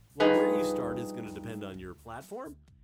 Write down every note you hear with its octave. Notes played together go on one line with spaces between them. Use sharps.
G2 F3 D#4 G#4 B4